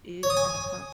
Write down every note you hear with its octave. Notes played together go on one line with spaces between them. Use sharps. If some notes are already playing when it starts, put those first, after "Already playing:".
C#5
D#6
G#5